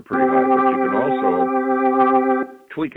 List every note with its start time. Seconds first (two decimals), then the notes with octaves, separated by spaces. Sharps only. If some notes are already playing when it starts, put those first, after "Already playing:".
0.13 C4 G4